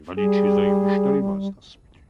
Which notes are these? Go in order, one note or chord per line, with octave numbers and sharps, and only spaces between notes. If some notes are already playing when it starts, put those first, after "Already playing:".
G3 G#4